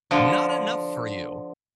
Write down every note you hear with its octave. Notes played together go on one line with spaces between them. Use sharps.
D3 F3